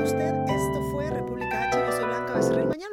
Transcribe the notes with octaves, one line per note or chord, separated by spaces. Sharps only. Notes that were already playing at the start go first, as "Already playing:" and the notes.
Already playing: G2 D3 A3 C4 G5
D2 C3 G3 B5
C2 B2 B3
A5
G5
G5
B2 B3 E5
D5
B4
C2 C3 F3 A3